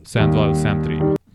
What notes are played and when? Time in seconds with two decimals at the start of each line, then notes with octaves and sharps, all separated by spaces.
0.16 D#2 D#3 G3
1.00 D#3 G3